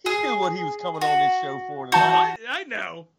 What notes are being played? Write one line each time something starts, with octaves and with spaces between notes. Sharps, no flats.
G#4
F#4
E3 F#4 A5 G6